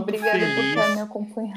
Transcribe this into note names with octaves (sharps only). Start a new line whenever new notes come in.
G#5
G#4
D5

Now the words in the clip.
Obrigada feliz. por estar me acompanhando.